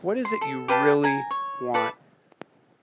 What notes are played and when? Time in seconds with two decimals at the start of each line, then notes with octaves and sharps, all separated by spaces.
0.25 C6
0.41 A4
0.68 G4 B4 F5 A5
1.04 G#5 A#5
1.31 C#5
1.74 A4 B4 D5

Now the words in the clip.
What is it you really want?